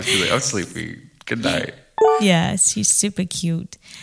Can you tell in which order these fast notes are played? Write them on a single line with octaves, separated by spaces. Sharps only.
A5 A4 F#5 D6